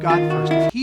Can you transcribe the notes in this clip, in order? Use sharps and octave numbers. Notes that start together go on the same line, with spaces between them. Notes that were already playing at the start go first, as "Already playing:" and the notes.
Already playing: D#3
F4
F#4
E4